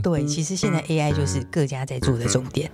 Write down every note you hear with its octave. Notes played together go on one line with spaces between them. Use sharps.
D3
D3
F#2
E2
G2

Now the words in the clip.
对，其实现在 AI 就是各家在做的重点。